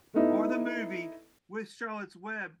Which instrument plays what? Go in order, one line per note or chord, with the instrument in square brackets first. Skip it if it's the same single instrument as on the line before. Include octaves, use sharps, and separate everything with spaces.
[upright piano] A3 B3 D#4 E4